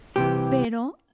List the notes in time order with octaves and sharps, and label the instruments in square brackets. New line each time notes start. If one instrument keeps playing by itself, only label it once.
[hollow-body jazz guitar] C2 C3 E3 G4